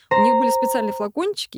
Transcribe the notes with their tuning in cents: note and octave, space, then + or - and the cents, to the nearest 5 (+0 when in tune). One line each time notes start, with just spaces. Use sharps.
C5 +5 A#5 -10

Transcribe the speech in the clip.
У них были специальные флакончики.